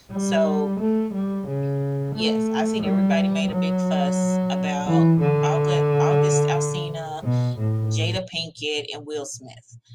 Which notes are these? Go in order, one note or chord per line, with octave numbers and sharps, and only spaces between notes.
G3
A3
G3
C#3
A3
G3
F#3
E3
D3
B2
A2